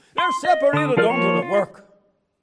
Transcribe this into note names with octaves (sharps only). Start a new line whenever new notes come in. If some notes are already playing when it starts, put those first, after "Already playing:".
C6
D#5
D3 D#6
F3 F4 A#4 D5 F6
F3 A#3 C#5
F4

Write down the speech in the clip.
They're separated onto the work